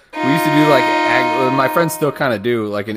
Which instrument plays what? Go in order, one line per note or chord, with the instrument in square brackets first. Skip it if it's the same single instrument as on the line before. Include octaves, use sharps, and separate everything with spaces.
[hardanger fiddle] D#4 F4